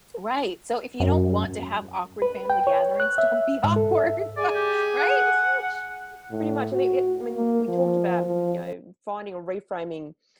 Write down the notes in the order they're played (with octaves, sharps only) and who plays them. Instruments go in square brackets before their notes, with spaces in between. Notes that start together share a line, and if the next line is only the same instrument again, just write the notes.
[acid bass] F#2
[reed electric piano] B4
G5
C#5
F#6
E5
G#2
A4
E5
[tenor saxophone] G#4 [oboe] D5
[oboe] G4
F#5
[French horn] A2
F#4
A#3
F3
F3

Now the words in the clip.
Right. So if you don't want to have awkward family gatherings, don't be awkward. right? Pretty much. Pretty much. And it, I mean, we talked about, you know, finding or reframing